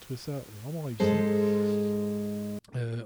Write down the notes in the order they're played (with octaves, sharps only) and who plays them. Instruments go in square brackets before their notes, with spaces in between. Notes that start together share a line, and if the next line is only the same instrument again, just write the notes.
[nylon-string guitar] G#2 G#3 A4 C5